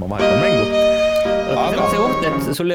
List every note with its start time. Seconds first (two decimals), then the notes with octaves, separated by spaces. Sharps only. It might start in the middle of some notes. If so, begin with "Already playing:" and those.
0.19 G3 A#3 D#5
0.72 D#5
1.25 G3 A#3 D#5
1.68 G3
1.78 F3 G#3 C#5
1.98 G#3
2.05 D#3 G3
2.24 D#3
2.31 C#3 F3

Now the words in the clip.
ma vahetan mängu aga seal on see oht, et sul